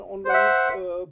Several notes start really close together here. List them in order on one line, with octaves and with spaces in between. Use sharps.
C5 F#5 E5